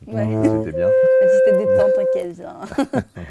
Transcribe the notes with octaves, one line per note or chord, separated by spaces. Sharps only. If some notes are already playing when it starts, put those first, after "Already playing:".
A2
C5